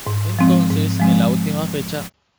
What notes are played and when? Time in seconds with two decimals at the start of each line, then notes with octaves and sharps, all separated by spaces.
0.07 G#2
0.39 F3 G#3 C4
0.70 G#2
1.00 F3 G#3 C4